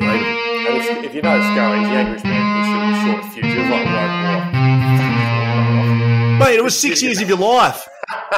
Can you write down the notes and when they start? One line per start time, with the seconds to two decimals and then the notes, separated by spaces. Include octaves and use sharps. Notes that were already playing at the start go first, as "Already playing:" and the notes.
0.01 G#3
0.13 A#3
1.24 G#3
2.25 G3
2.33 G#3
3.43 A#3
3.58 C4
3.70 A#3
3.85 F3
4.53 C3
4.80 C3
4.99 C3
5.09 A#2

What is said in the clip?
Leederville. And if, if you know Scully, he's the angriest man in history with the shortest fuse. He was like ropeable, like, fuck you doing, mate? Like, Mate, it was six years of your life.